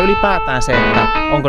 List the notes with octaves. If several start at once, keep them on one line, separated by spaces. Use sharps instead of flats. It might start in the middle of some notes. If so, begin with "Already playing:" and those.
Already playing: A4
A2 G#3 B3 B4
A4
D#4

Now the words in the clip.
on ylipäätään se, että onko